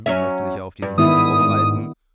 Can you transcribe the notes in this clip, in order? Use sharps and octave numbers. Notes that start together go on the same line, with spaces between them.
F#3 C#4 E5
G2
G#2 D#3 B3 E4 D#6